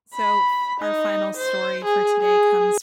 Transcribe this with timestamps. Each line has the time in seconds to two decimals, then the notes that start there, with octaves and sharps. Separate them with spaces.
0.15 B5
0.81 D#4
1.37 C5
1.85 G#4
2.21 G#4